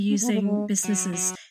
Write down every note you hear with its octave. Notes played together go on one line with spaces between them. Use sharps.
C#4
A3
B3
A3
G#3
F#3
F#3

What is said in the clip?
using businesses